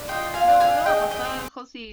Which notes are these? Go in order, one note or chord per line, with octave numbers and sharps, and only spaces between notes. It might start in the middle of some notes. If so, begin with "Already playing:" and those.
Already playing: D4
F4 D#5 G5
F5 G#5
D4
F5 G#5
G#4 D#5 G5
D#5 G5
C4